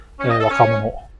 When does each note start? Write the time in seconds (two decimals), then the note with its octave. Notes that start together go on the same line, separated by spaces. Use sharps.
0.19 C#4
0.29 D#5
0.40 A4
0.50 C#4